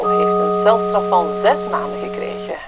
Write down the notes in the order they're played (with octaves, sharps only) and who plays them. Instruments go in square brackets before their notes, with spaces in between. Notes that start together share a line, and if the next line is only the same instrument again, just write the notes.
[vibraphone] F#3 G#4 D#5 F#5 D6 D#6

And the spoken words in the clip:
heeft een celstraf van zes maanden gekregen,